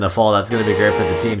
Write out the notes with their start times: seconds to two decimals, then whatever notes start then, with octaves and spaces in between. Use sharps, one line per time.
0.51 E2 G#4 A#4 A#5